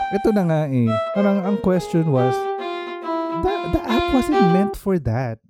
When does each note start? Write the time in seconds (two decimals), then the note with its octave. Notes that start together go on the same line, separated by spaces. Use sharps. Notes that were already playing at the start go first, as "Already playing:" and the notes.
Already playing: G5
0.87 E5
1.16 C5
1.44 A#4
1.73 G#4
2.16 G4
2.59 F4
3.02 E4
3.45 F4
3.88 F4
4.31 G4